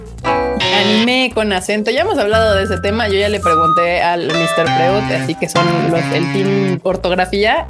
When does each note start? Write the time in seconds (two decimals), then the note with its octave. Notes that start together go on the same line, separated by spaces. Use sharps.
0.24 B3 C#4 E4 G4
0.61 F#3 C5 A#5
2.33 F2 E6 G6
3.43 D#6
4.29 D5 E5
4.66 C3 G5
5.55 D2 F5 C6
5.96 C#3